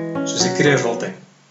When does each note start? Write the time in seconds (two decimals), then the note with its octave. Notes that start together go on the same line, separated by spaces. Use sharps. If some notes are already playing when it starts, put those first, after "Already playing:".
Already playing: E3 G#3
0.15 C#4
0.40 F#3
0.66 B3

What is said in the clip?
soos die Kreerwiltuin.